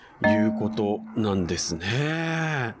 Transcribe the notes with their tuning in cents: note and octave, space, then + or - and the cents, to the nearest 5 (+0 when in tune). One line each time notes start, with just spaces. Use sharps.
A3 +0 D#5 +0 A#5 +0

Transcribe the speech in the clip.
いうことなんですね。